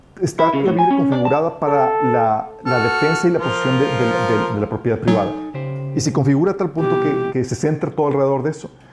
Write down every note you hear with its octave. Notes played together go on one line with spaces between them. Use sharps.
E4
C#3
A2
G#5
C#4
D5
A5
A4
F#4 A4 F6
F3 F4 A#4
F#3 D#4 A4 G#5
C#3 G4 C5
C2 B2 E3 G4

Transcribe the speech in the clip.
está la Biblia configurada para la, defensa y la posesión de, la propiedad privada. Y se configura a tal punto que, se centra todo alrededor de eso.